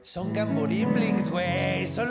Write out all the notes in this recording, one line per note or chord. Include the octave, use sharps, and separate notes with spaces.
A2 E3
A3 C#4
E2 D3 F#3 G#3 B3
F#2 C#3 E3